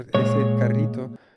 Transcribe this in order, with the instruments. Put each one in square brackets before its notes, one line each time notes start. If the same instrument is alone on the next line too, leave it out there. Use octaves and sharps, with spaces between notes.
[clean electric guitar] A#2 G#3 C#5